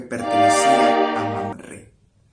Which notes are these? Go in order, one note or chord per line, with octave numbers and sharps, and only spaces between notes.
A#3 D#4 G4 D5 F5